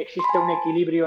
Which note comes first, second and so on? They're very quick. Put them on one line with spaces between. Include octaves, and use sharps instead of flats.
C6 B5 G#5 A5